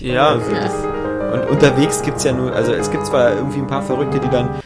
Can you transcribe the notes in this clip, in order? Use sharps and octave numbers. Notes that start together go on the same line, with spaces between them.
D#3 C5
A#4
G#2
G#4
G#2 G#4
G#4
G3 G4
D#3 G#4
G#4
G#2
A#4
G#2 C5
G3 D5
A#2 C5
A#4
C2
G#4
C2 G4
A#4
G#3 G#4
A#2
C2
C2
G#3 C5
D3 A#4
G2 G#4
G2 G#4
G3
D3 G#4
G2
G2
G3
C3 G4
G#4
D2
G#4
D2 G4
G3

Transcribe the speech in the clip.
Ja, also ja. Das, und unterwegs gibt's ja nur, also es gibt zwar irgendwie ein paar Verrückte, die dann